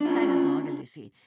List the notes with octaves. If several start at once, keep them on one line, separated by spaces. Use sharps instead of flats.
C#4 D4 F4